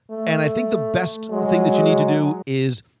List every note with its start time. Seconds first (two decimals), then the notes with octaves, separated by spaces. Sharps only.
0.11 A3
1.30 F#3 G#3